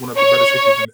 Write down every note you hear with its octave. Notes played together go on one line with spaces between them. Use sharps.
C#5